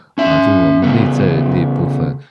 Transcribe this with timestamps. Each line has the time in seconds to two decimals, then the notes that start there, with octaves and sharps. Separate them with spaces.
0.18 C#4 E5
0.82 C#3 A3 B3